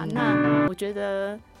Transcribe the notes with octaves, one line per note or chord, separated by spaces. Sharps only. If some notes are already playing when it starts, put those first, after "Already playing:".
C#3 D4
B2
C#3
D3
E3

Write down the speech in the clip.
嗯那我觉得